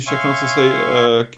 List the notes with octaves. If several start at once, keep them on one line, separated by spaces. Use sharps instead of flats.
C#5 E5 F5 G#5 C6 C#6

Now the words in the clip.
všechno, co se eh, k